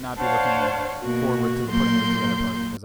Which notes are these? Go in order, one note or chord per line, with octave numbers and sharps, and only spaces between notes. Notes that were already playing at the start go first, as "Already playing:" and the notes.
D4 C5 C#5 F5 F#5 A5
B2 A#3 F#4
A#2 F#3 A#3 C6 G6